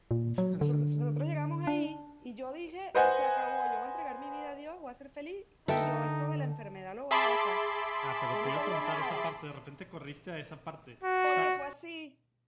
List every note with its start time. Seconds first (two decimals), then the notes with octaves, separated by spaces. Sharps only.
0.11 A#2
0.38 F#3
0.61 D3
1.67 D4
2.95 B4 C5 D#5 F#5 G#5
5.68 D3 D#4 A4 B4 E5 G5
7.11 G#4 E5 A5 B5 C6 D6
11.04 F#4